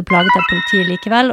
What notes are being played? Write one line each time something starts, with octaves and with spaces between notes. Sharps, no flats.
C6
F#6
B5
E6
A#6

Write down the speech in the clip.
og plaget av politiet likevel.